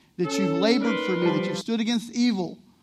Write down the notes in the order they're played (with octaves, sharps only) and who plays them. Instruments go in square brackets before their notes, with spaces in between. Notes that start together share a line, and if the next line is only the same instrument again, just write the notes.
[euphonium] C#4 [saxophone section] A4
[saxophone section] D4 A#4 [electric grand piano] D#4 [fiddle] B4 C6
[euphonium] F3 [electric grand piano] G3 A5